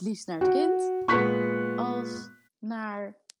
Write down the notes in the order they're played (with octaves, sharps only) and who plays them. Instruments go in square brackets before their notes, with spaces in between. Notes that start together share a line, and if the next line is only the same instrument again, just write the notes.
[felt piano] F#4 [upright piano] G5
[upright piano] A#2 G#3 B3 [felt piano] C#6 F#6 B6